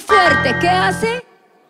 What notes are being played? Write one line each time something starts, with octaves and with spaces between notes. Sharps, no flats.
D6 G6 A#6 C7
F1 G6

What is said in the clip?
fuerte, ¿qué hace?